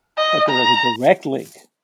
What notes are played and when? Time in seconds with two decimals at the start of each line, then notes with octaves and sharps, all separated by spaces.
0.18 D#5
0.49 A#5